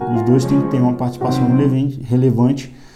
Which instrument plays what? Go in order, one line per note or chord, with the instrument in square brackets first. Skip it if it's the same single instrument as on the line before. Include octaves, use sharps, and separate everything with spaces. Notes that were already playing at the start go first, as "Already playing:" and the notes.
Already playing: [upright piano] F#4 A#4 G#5
F4
F4
[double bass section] F3 G#3 C#4
[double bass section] C3 D#3 F#3 C4 [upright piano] F#4